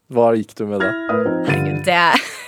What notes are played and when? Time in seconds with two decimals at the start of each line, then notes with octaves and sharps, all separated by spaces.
0.80 E4 F6 G#6 A#6
1.09 A2 A#4 B4 E5 D#6
1.25 F3 C4 D#4
1.47 G2 D3 F3 A6 D#7